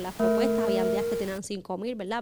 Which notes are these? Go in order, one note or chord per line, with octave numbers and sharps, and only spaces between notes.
A3 A#4